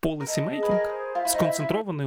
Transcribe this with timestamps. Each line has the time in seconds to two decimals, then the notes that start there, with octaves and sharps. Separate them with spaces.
0.21 A#4
0.27 A4 D#5
0.57 G#4
0.63 B4
0.71 A#4
0.86 C5
1.15 F4 E5
1.25 E4
1.34 D#4
1.44 E4 E5
1.60 E4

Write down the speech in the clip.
policy-making сконцентрований